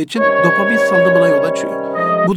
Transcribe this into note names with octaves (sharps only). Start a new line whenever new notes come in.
C3 D#3 G3 C#4 C#5
F2 C3 F3 G#3 D#5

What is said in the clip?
için dopamin salınımına yol açıyor. Bu